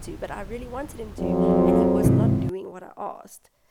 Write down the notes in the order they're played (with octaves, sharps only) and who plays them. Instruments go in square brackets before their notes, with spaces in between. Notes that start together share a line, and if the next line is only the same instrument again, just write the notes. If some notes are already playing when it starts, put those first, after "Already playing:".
[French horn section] F2 F3 F#3
[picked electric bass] G#2 C3 E3